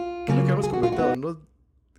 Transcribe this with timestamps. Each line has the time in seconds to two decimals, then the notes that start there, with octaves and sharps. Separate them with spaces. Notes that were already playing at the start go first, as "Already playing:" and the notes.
Already playing: F4
0.28 C#3 F#3 A#3
0.63 G#4
0.73 F#4
0.83 F4
0.92 F#4
0.99 B3 D#4